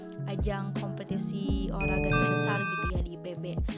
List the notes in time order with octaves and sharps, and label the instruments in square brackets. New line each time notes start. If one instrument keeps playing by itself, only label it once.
[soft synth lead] C#3
[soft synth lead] D#3 [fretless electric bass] F#3 G3 A3
[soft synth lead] C#4
[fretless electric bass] C#2 [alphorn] D3 [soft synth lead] G#3 [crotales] D#7
[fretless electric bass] B2 F3 A#3 [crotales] D6 G6 D#7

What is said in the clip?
ajang kompetisi olahraga terbesar gitu ya di IPB.